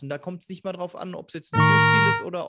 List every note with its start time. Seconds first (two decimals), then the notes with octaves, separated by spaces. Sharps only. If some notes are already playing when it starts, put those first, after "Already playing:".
1.56 A2 D#3 A#4 C#6